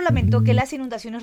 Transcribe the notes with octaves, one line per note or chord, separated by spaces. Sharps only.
A#2
E2
F#2
A2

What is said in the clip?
lamentó que las inundaciones